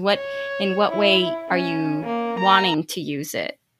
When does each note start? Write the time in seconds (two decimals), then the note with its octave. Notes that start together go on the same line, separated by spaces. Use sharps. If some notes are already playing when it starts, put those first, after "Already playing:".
0.13 C#5
0.89 E4
1.50 C#4
2.04 A#3
2.39 A#5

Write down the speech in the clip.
What, in what way are you wanting to use it?